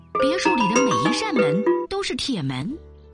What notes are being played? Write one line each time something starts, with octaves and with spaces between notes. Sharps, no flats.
G#4 C5
D#4 A#5
B5
G4 B4 C6
C#6
D#4 G#5
G4 B4
F4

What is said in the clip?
别墅里的每一扇门都是铁门。